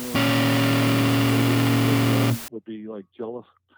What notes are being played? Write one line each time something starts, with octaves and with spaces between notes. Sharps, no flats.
A#2 C#4